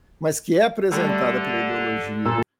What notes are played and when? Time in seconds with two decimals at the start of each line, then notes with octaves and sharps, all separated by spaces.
0.92 D3 G3 A3
2.26 A#2 A4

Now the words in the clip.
mas que é apresentada pela ideologia